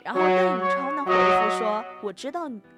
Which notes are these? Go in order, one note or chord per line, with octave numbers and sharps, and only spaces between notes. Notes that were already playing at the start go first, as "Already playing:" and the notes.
F#3 C#5
C#5
F#3 D#5